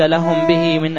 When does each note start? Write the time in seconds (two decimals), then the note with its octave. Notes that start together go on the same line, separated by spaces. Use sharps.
0.21 E4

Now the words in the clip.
لهم به من